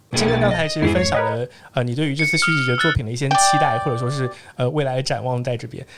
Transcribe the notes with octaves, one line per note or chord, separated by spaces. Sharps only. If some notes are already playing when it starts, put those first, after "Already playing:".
B2 A#3 G#4
B1 A6
D#5
F2 G#2 E4 G4 G#4 C7
C#5
A#4 B4 D#5
C#7
D#6 F6
E6 F#6 A6
D5 G5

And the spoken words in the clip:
谦哥刚才其实分享了呃你对于这次戏剧节作品的一些期待，或者说是呃未来展望在这边。